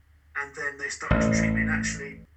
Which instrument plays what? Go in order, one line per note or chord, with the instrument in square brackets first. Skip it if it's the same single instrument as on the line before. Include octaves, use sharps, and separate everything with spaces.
[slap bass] A1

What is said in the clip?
and then they started to treat me. And actually,